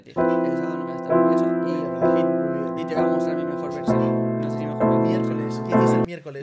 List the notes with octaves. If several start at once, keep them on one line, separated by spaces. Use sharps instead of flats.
F3 C4 E4 B4
F3 C4 E4 B4
F3 C4 E4 B4
F3 C4 E4 B4
B2 A3 E4 A4 C5
B2 A3 E4 A4 C5
B2 A3 E4 A4 C5